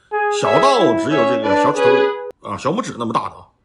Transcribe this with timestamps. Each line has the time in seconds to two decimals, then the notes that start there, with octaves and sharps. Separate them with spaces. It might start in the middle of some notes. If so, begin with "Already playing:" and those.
0.12 G#4
0.44 G#4 C#5 E5
0.78 E4
1.10 C#4 C#5 E5
1.43 D4 B4 D5
1.76 C#4 G#4 B4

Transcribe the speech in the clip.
小到只有这个小指头啊、小拇指那么大的啊，